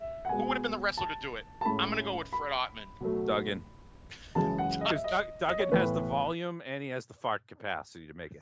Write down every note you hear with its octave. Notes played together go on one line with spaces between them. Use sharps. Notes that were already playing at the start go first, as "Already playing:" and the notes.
Already playing: E5
F#5
B2 G#3 B3 G#5
A5
A5
A2 G#3 C#4 B5
B5
B2 F#3 A3
F#2 C#3 E3 G#3 A5
F#5
D#5
E5
D#5
D#5
C#5
A2 E3 B3 B4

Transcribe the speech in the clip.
who would have been the wrestler to do it? I'm gonna go with Fred Ottman. Duggan. Because Doug, Duggan has the volume and he has the fart capacity to make it